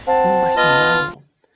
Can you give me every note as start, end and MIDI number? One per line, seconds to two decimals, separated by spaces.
0.07 0.54 60
0.07 0.51 78
0.07 0.99 81
0.57 1.00 59
0.57 1.08 65
0.57 0.93 75